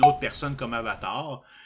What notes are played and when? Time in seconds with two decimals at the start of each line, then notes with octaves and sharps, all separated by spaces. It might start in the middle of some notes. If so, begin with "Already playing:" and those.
0.03 F#5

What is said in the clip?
autre personne comme avatar